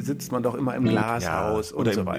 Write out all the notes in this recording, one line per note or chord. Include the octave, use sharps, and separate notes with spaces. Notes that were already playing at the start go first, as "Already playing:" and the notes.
Already playing: C3 F3 G#3 B3
A#2 F#3 A3 C4 E4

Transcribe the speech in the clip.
sitzt man doch immer im Glashaus ja, oder und so weiter.